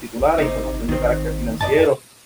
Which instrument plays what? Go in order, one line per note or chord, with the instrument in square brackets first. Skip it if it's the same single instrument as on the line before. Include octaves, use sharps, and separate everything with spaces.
[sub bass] G#1
[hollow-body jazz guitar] C3 D#4
[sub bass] A1 [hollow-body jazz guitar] D#3 C4
[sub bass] F#2 [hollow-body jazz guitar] D5 D#5 A5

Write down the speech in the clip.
titulares, información de carácter financiero